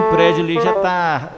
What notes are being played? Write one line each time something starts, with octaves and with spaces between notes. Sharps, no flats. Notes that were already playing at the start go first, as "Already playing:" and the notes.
Already playing: A3
A#3
A3
G3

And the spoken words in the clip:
prédio ali já está